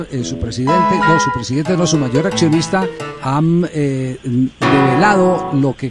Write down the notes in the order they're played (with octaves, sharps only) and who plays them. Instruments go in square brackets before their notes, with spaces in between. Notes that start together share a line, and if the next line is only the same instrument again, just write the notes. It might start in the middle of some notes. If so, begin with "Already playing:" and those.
[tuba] E2
[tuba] G#3 [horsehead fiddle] B4 G#5 [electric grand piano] E5 B5
[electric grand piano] B5 F6 A#6
[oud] D#3
D3
B4
A2
E3
A#4
D3
[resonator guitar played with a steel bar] A2 C#3 E3 F#3 B3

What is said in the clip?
eh, su presidente, no, su presidente, no, su mayor accionista, han eh, develado lo que